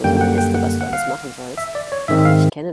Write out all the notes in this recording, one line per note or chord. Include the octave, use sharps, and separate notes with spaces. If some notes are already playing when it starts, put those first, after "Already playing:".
F#2 D3 G3 A#3 G5
G5
F#5
G5
F#5
F#5
F5
E5
D5
C#5
G#2 D#3 G#3 C4 E5
E5
F5